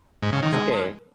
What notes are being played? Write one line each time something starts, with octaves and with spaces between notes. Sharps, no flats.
G#2
C#3
D#3
G#3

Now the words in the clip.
sama-sama okay.